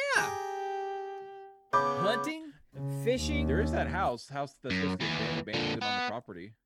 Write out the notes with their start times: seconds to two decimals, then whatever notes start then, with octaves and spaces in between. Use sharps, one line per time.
0.16 G4 G#4 A#5 D6
1.73 C#3 B3 B5 D6 G6
2.75 C#3
3.19 D#2
4.70 F#2
5.01 D#2 E3
5.53 A#2 D3
5.81 B3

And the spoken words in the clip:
Yeah, hunting, fishing. There is that house, house that's basically abandoned on the property.